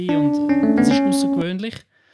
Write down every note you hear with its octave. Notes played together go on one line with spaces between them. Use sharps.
D4
C#4
A3
B3
C#4